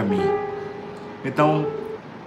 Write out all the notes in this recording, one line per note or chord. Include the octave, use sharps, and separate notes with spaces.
G#4
G4
G#4
G4
G#4
A4